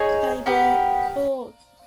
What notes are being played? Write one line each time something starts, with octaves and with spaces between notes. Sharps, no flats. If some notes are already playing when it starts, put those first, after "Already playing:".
Already playing: D#4 G#4 C#5 G#5
B3 G4 A#4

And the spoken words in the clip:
ライブを